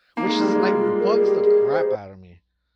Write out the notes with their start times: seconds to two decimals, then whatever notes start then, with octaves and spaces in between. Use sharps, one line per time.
0.16 A#3 D#4
0.29 G#3
0.40 G3
0.52 G#3
0.58 G4
0.62 F4
0.99 A#4
1.11 G#4
1.24 G4
1.36 G#4
1.72 C5